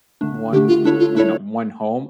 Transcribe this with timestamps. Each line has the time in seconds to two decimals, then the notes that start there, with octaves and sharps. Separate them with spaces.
0.21 D3 A3 D4
0.52 D3 A3 D4 G4
0.68 F4
0.84 A3 D4 E4 A4 C#5
0.99 F4
1.15 A3 D4 E4 A4 C#5